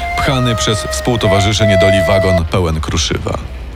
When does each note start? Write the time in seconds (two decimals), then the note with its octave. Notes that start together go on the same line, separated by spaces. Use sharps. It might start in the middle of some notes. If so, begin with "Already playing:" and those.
Already playing: F5
0.26 D#5
1.24 E5
1.35 F5
1.59 E5